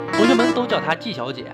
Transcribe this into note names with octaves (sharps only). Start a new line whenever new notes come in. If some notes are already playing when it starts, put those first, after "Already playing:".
Already playing: A#2 A#3 D4
F#3
E4
D4 F4
A#2 E4
A#3
F#3